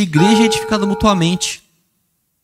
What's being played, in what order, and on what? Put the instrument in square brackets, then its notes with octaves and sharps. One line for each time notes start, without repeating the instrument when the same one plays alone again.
[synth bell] A4 G#5 A#5 F6 F#6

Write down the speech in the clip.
igreja é edificada mutuamente.